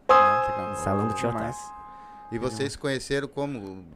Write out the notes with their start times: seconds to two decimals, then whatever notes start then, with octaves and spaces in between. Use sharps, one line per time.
0.09 C5 G#5 C6 D#6 E6